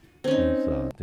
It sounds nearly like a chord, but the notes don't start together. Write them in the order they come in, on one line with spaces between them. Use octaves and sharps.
C4 C#4 D#4